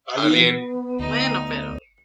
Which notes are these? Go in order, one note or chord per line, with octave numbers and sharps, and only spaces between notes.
B3
D2 D#4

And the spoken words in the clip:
Alien. Bueno, pero.